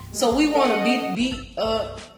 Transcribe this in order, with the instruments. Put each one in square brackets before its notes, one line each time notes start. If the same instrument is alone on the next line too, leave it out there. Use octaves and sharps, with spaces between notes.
[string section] G#3
[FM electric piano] C#4 A4 [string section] D#5 F#5